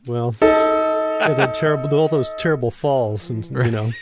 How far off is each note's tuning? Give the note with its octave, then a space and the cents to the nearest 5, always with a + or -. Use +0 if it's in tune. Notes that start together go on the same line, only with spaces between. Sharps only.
D#4 +25 A4 +0